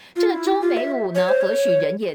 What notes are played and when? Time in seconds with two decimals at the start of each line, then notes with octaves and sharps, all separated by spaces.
0.16 F4
0.32 E4
0.47 G4
0.62 F4
0.77 E5
1.15 C#5
1.29 C5
1.41 C#5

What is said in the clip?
这个周美武呢，何许人也？